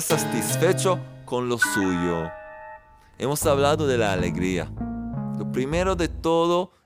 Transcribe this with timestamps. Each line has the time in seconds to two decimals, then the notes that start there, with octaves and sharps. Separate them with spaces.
0.10 A2 D3 D#3 D#4 G#4
0.49 C3 D#4
1.62 G#3 D4 B5 D6 F#6
1.81 D#5 G#5 A5 D6 E6
3.42 G1 G#2 C#3 E3
4.17 A1 D#2 D#3 A3
4.48 G#1
4.77 A1 A#3
5.13 C#3 G#3
5.72 A#1 E2